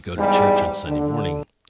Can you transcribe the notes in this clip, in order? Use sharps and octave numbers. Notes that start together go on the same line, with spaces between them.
E2 G#2 G3
D3